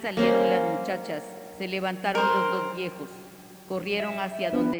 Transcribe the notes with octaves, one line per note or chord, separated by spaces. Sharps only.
A#3 C#4 C5
A#4 C5
E5
B3 D4 B4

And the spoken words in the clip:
salieron las muchachas, se levantaron los dos viejos, corrieron hacia donde